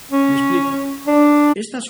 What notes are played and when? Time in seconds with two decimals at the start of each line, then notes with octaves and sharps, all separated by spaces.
0.11 C#4
1.07 D4